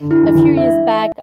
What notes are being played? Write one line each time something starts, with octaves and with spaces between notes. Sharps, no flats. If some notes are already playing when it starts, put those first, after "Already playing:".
Already playing: D3
E4
E3
D3
E3
E5